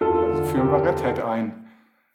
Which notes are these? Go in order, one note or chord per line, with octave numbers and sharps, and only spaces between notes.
E2 F4 A4
D3
E2 G4 A#4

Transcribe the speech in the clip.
Also führen wir Red Hat ein.